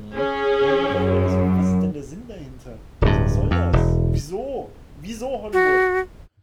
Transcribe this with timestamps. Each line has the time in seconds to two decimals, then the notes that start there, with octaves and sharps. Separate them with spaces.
0.13 C#4 G#4
0.88 F#2
3.01 D1 G2
3.51 F2
3.73 E1
5.53 F#4